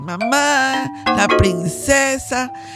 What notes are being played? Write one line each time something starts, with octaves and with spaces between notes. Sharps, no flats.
E5 F5
D4
A#3 D#4 C5 F#5 D6
D#4 F4 F#4 A4 C5 D#5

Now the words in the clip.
mamá, la princesa,